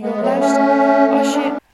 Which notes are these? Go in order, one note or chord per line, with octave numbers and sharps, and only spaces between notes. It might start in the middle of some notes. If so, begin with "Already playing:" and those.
G#3 B3
G#3
F#3 A3
B3
A3 C#4
B3
A3 C#4
B3 D4